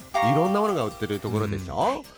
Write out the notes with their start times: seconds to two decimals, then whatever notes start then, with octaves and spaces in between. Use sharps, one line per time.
0.14 G4 F5 A#5 C#6